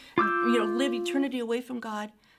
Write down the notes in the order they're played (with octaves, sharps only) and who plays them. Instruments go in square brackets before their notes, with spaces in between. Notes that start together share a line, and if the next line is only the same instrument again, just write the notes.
[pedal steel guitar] F4 D6 E6 G6